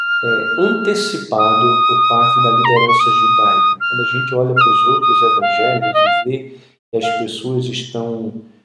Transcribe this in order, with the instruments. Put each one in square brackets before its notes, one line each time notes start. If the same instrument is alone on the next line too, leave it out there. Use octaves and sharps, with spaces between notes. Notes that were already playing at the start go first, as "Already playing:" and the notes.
Already playing: [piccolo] F6
D#6
A#5
C6
C#6
D#6
F6
F6
D#6
D#6
F5
F5
D#5
F5
F5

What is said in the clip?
é, antecipado por parte da liderança judaica. Quando a gente olha para os outros evangelhos e vê que as pessoas estão